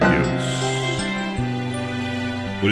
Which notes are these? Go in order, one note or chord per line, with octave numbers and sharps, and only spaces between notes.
B1 F3 C4 F#6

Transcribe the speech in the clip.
Deus. Por